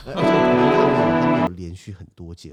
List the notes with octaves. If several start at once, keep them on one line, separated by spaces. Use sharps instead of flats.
D3 F#3 B3 E4
E4 G#4
E3 B3 D4 E4